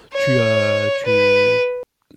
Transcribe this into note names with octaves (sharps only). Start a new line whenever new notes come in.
C#5
B4